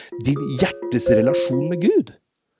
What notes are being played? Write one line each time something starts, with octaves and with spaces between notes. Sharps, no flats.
F4
G#4 D#6
C#5
F4
C5
F4
F4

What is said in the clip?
din hjertes relasjon med Gud.